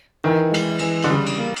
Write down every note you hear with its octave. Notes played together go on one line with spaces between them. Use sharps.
D#3 E3
G#3
E3
D3
C#3 G3
A#3